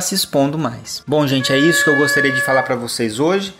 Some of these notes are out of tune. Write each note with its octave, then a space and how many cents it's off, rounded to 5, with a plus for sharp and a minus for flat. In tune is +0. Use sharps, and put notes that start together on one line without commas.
C#5 +40